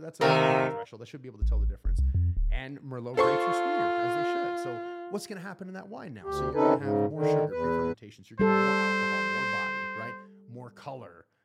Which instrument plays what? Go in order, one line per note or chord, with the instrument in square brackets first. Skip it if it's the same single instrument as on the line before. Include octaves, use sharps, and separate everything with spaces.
[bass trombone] C3 [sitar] D#3 A3 [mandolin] A#4 F5 E6
[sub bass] A1
F1
C2
F2
D1
[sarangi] F4 [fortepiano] A4 C5 C#6
[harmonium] D2 G4
C3 D#3 C#4 D#4 A4 B4
G#2 C#3
D3 D#3
E2 B4
[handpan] G3 A4 [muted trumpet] C5